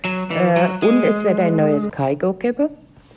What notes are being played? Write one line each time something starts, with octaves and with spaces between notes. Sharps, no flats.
F#3
E3
F#3
G#3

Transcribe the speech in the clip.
Äh, und es wird ein neues Kaigo geben.